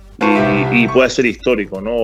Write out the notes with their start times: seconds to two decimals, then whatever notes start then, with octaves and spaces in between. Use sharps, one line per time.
0.21 F4 B4 C5 A5 C#6
0.35 C2 G4 E5
0.88 C#6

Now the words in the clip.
y, y puede ser histórico, ¿no?